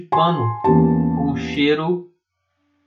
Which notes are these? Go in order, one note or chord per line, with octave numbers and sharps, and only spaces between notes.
G#5 A5 C6
E2 A#3 C#4 G4 A5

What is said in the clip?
pano com um cheiro